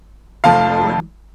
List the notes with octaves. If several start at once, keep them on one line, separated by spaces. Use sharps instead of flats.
F1 F2 F3 A3 F5 A5